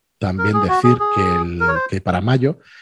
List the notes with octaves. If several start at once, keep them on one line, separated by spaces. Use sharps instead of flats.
A#4
G#4
F#4
G#4
G#4
A#4
C#5
C5